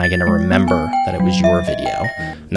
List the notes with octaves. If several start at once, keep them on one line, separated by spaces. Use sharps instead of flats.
A6
G#3
B3
G#5
G5
F#3
E5
D#5
G5
A#6